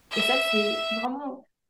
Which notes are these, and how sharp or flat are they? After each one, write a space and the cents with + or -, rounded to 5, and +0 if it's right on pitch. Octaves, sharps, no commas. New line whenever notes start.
E5 -5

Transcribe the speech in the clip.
Et ça, c'est vraiment